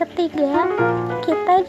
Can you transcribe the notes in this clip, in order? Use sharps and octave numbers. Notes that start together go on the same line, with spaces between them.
F4
F#4
G#4
A#2 F3 A#4
B4
G#4